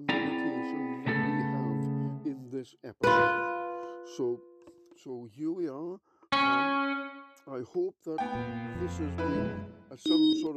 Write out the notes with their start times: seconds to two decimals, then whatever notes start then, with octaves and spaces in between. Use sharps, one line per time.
0.09 B3 C4 E4 G#4 D5 A#5
1.07 C#3 A3 B3 A4
3.04 F4 B4
6.32 C#4
8.18 B3 G5
8.35 A#2
8.75 F2
9.18 E4 B4
9.35 F#2 B2 G#3
10.06 D#4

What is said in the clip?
meditation that we have in this episode. So, so here we are. Um, I hope that this has been a, some sort